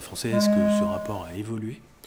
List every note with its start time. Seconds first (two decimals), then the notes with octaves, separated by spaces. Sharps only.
0.32 G#3